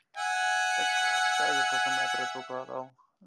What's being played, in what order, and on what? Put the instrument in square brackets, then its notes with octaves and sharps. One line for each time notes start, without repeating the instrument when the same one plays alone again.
[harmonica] E5 F#5 G#5